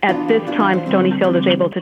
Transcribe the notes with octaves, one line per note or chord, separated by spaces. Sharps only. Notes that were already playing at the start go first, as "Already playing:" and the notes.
E3 B3 D4 F4
G4
E3 B3 D4 F4
F4
C5
D3 G3 C4
D3 G3 C4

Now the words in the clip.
at this time, Stonyfield is able to